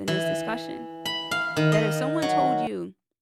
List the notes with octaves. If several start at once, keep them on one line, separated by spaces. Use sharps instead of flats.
E3
B5
F5
D#3
D#5
F#3